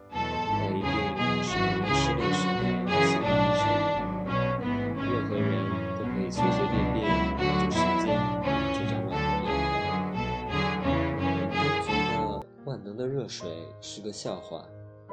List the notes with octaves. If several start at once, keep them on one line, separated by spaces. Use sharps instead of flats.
E2 B2 F#3 A4
G#1 G#2 E3
E2 C#3 F#3 G#4
E2 B2 F#3 G#4
G#1 F#2 E3 F#4
C#2 C#3 E3 G#4
F#2 D3 F#3 F#4
B1 B2 F#3
F#2 C#3 E3 G#4
B1 A2 F#3 D4
G#1 G#2 E3
G#1 G#2 F#3
B1 B2 F#3 C#4
A1 G#2 E3 B3
A1 G#2 E3 C#4
A1 A2 E3 C#4
F#2 E3
B1 B2 F#3
C#2 B2 F#3 D4
C#2 B2 F#3
C#2 B2 F#3 E4
D2 D3 F#3 F#4
E2 B2 F#3 E4
B1 A2 F#3 D4
D2 C#3 E3 C#4
B1 A2 F#3
D2 D3 F#3 A4
C#2 C#3 E3 G#4
F#2 D3 F#3
B1 B2 F#3 A4
E2 D3 F#3 G#4
E2 C#3 E3 C#4
F#2 E3 C#4
F#2 E3 G#4
D2 D3 F#3 A4